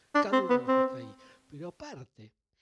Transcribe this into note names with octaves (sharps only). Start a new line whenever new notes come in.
D4
C4
B3
C4